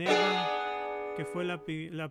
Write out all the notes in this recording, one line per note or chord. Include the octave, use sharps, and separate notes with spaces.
B3 D4 G#4